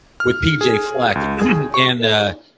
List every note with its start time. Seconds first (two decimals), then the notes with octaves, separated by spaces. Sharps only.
0.20 F6
0.61 G#4
1.15 C#2
1.41 G#4
1.74 C#6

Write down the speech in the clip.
with PJ Fleck, and uh,